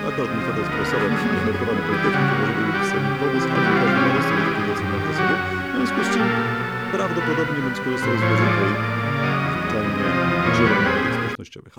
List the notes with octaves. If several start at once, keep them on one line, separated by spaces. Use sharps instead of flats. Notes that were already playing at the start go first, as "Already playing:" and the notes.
Already playing: G#3 D#5
C3
F3
D2
B3 A#4
D3 G#4
F#3 G#4
F#2
B3
E3
G3 G4
C#3 F#4
A#3
E3
G3 G4
C#3
C3
E3
G3 G4
F#4
C3 F4
F4
C#4 G4
G#4
E3
G#4
G#3 G4
G#2
F#2
D#3
F#3 F#4
F#2
C#4
G3
A#3 G4
A#2 A4
B2
F#3
A#3
B2
A#3 B4
D#3
G3
C3
A2 C5
F3 C#5
G#3 D5
A2
A#3
C#3
F#3 D#5
E2
G#3
C3
F3 D#5
E2
A#2 C#5
G3 B4
C4 G#4
A#2